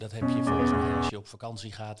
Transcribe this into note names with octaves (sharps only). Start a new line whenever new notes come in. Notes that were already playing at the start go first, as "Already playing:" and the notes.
B2 C#4
E2
B3
E2